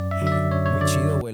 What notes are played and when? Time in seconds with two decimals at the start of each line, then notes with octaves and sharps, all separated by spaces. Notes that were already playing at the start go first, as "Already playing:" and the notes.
Already playing: F#2 D5
0.11 E5
0.22 D3 F#3 E5
0.32 D5
0.51 F#2 C#5
0.66 C#5
0.81 D3 F#3 D5